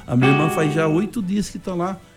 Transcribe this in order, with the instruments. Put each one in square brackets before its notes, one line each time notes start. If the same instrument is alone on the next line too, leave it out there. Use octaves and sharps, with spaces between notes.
[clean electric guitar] G#3 F#4 G4